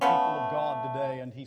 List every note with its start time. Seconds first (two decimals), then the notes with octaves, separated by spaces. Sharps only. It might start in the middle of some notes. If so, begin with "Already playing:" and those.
0.01 F3 A3 B3 C#4